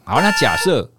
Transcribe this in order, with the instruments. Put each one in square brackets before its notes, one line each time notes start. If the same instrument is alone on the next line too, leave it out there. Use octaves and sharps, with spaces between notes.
[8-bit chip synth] A#4 A5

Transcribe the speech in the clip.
好，那假设。